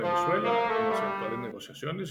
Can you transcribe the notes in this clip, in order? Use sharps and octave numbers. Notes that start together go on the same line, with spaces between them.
F3
A#3
A3
G3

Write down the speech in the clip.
Venezuela en las eventuales negociaciones